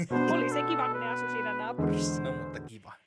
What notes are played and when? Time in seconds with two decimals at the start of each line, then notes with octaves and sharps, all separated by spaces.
0.10 B2 B3 D4 C5
0.52 A4
0.95 B4
1.78 E2 D3 G#3 C5